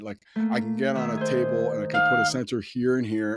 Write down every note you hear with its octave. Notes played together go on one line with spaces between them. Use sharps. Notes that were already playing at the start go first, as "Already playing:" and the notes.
A3 A#3
D#3 E5 E6
G#4 C5
D#4 F5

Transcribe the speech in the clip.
Like i can get on a table and i can put a sensor here and here